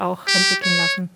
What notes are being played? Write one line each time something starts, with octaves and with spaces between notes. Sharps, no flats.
G4
C#5